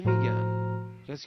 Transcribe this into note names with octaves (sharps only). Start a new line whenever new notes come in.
A2 F3 F#4 C5 A#5 F6